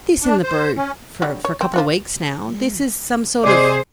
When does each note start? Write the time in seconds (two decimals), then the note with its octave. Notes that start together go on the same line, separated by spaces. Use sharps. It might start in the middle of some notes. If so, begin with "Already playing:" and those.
0.22 D4
0.43 C5
0.76 C#4
1.22 D3 F#3 G3
1.45 C#5
1.61 C4
1.74 F3 D4 F#4
3.43 C3 G#4 C5 D5 D#5 D6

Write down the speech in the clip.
this in the brew for for a couple of weeks now. This is some sort of